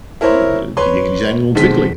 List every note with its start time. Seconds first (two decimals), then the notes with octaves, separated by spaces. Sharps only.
0.21 E4 A#4 C5 C#5
0.77 B4 C#5 C6
1.55 B1 D#3 G#3 C4 B6